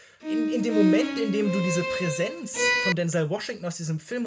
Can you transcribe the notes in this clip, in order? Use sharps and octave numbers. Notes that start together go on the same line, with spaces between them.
D#4
D#4
C#4
C5
B4